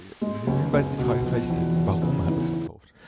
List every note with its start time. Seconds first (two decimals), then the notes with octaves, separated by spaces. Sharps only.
0.21 G#3
0.47 C#2
0.73 C#2
0.99 B2
1.24 F3
1.50 E2
1.76 E2
2.02 C#3
2.28 E3